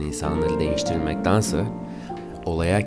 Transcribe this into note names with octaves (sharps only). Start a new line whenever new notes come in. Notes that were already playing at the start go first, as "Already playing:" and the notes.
F3 A4
A#4
C5
A2
D5
A2 F5
A3
F3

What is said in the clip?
insanları değiştirmektense olaya